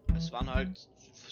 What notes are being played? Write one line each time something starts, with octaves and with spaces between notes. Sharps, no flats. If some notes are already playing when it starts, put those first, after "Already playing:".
E3
F3
F#3